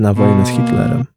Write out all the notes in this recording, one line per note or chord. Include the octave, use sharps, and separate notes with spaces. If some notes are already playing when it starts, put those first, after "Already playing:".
B2
A#3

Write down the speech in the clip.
na wojnę z Hitlerem.